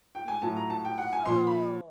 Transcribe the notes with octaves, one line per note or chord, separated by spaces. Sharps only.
G5
G#5
A2 F#3 A5
A#5
A5
G5
F#5
G#5
A#2 F3 C6
B5